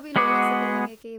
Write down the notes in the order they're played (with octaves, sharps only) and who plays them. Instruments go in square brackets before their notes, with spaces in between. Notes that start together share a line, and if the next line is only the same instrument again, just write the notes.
[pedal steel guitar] G#3 B3 F#4 G#4 D6